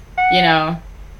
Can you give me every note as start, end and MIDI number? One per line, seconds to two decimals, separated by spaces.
0.18 0.48 78